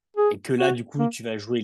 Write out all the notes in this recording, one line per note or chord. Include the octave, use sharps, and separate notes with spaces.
G#4
F#4
A#3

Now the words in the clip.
et que là, du coup, tu vas jouer